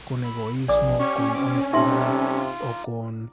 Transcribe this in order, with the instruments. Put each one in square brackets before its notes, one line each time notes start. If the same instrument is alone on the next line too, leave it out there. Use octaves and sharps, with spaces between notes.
[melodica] B5 E6
[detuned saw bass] A#1 [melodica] G#4 [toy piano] D5 D6
[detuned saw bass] C#4 [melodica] G4 C#5 C#6
[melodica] C4 D6
[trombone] C3 [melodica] G3 A4 [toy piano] D#4 E5 C6
[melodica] F4